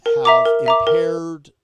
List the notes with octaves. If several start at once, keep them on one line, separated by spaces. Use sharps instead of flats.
A#4
E5 A#5 D6
A#4
E5 A#5 D6
A#4